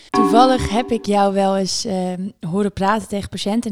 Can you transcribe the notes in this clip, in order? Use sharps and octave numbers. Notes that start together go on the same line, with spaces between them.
C#4 D4 G4 F#5 C#6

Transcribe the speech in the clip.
Toevallig heb ik jou wel eens uh, horen praten tegen patiënten.